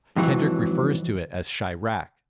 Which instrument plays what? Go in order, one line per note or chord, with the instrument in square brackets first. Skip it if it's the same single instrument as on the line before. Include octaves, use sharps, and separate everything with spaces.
[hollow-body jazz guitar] F2 G#2 E3 F#3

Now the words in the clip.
Kendrick refers to it as Chiraq,